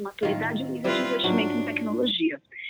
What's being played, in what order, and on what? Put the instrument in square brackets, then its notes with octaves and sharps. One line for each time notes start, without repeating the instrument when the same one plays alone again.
[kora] A2 D#3 F4
[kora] G3 E4 [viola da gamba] C4 F4 B4
[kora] G#2 F#3 [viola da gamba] D4